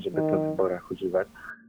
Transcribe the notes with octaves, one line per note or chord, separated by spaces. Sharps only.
D#3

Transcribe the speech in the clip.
żeby to w wyborach używać.